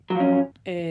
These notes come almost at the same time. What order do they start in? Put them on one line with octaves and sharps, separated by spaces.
F#3 F3 C#4